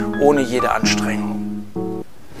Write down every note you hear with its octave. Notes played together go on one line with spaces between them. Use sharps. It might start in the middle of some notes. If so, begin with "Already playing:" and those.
Already playing: A2 G#3
G#6
F#6
D6
G#2 E3 G#3
A2 F#3 A3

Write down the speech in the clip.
ohne jede Anstrengung.